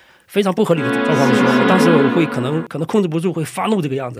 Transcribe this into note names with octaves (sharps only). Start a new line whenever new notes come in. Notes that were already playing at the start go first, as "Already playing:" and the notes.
A3 B3 C#4 F4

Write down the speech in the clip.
非常不合理的状状况的时候，我当时我会可能可能控制不住，会发怒这个样子。